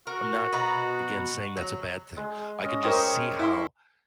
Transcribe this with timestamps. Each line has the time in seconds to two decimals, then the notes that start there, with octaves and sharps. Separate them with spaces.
0.07 F#4 A#4
0.53 B2 B4 A#5
1.57 F#3
2.17 G#3
2.64 C#4 D#5
2.83 G4 A#4 C5 C#5 D#5 D#6
3.39 E4 E5 C6